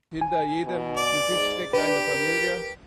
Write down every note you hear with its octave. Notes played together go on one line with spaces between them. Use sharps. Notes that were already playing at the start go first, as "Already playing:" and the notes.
G#5
B2
D5
G#2
D4 G4 B4
A#4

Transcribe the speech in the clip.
Hinter jedem Gesicht steckt eine Familie